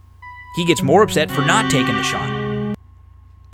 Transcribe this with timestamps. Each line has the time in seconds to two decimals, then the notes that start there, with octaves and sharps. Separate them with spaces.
0.22 B5
0.78 G#2 F#3 E4
1.29 C#3 C4 F#4 G4
2.15 D2 C3 G#3